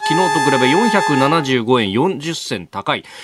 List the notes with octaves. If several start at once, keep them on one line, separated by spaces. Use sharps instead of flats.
G#4 A5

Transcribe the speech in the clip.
昨日と比べ475円40銭高い、